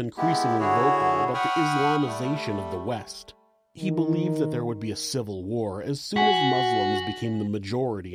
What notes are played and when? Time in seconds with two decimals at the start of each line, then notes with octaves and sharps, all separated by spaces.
0.17 G#3 B3 E4 G4
0.60 D3 E4 F#4 G#4 C#5
1.34 F#5 G5 B5 C#6 D#6 F6
2.06 G3 A3
3.79 D#3
6.16 F#4 F#5 G#5 B6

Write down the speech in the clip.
increasingly vocal about the Islamization of the West. He believed that there would be a civil war as soon as Muslims became the majority